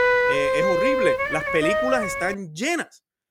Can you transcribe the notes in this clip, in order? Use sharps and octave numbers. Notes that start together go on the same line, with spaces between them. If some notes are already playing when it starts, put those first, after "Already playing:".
Already playing: B4
C5
C#5
D5
C#5
D5
C#5
D#5
C#5